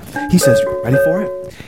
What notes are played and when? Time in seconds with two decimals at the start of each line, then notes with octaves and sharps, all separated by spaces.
0.16 D4
0.41 A4 C#5
0.67 F#4
0.92 A4 C#5
1.17 F#4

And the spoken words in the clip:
He says, Ready for it?